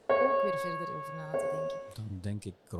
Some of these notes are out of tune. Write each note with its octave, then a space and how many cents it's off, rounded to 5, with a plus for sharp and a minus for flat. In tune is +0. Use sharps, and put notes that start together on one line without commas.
C#5 -20
C#5 -20